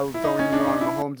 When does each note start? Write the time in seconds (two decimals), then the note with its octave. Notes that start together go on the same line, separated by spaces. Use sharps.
0.14 E4
0.24 D#4
0.39 C#4
0.53 D4
0.60 D#4
0.68 D4
0.81 E4